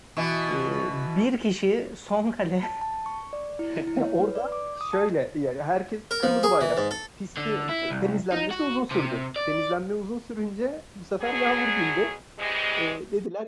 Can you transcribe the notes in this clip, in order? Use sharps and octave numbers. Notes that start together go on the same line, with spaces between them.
B2 E3
A5
A5
C#6
D5
E4
E4
C#5
B4
D5
D6
D#6
A5
A#4
F3
G#4
E3
G#2
A4
D3
E4
C2
D#4
F#4
C3
D5
B2 F#3 G#4
C3 E3 G3 G#3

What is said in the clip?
E, bir kişi son kale ya orada şöyle yani herkes kırmızı bayrak pisti temizlenmesi uzun sürdü. Temizlenme uzun sürünce bu sefer yağmur dindi. E, dediler